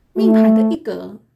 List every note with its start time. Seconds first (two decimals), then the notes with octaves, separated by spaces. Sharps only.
0.17 A3